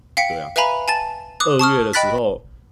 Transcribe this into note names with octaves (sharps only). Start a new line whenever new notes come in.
F5 G5 B6 C#7
B4 E5 F5 G#5 A#5 B5
G#5 A5 A6
D6 D#6 F#6
A5 C#6 D#6 F6
D#5 G5 B5 F#6 A6 B6